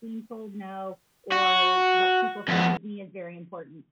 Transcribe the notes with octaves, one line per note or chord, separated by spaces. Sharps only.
F#4
F2 B3